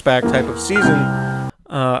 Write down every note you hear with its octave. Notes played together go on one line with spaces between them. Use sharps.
E2 E3 A#3
F6
C2 C3 G3 C4 G6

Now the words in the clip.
back type of season. Uh,